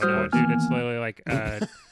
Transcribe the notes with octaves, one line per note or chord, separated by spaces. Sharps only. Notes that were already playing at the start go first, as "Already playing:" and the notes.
G3 F#4 C5 D#6 F6 G6
D#3 E3 A#3 B3 G#5 F6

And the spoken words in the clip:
Oh no, course. dude! It's literally like uh,